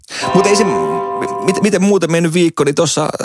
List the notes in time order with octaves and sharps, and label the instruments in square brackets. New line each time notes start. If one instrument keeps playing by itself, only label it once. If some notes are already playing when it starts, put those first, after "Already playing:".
[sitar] G2 B2 G3 [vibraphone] F5 B5 C6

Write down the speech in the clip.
Mutta ei se, miten, miten muuten mennyt viikko, niin tuossa